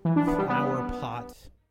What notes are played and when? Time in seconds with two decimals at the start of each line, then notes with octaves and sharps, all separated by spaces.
0.05 E3
0.16 D4
0.27 B3
0.38 G3
0.49 B3